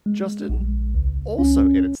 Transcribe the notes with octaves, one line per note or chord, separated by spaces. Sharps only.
G#3
A#1
C#2
C#4